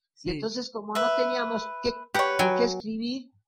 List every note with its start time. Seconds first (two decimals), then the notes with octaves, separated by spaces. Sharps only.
0.95 B4 E5
2.14 G4 B4 C#5 F#5
2.39 F#3 G5 G#5